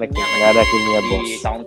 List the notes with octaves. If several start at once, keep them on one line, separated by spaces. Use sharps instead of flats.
C#5 C6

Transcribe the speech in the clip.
ada, gak ada kimia di bos. tahun